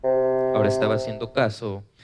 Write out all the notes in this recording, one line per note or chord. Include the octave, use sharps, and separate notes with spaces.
C3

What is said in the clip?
Ahora estaba haciendo caso,